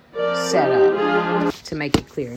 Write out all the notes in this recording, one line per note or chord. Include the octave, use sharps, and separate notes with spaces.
F3 C4 A#4 D5
D#4 G4
F3 G#3 D4 F4 G#4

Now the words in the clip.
set up to make it clear.